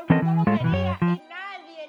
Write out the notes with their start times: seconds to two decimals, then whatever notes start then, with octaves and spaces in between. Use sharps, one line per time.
0.10 E3 C4 C#4 A4 A#4 D#5
0.22 E3
0.47 A2 G#3 F4 A4 C#5 F5
0.60 B2 E3
0.72 F#2 C#5
1.02 F3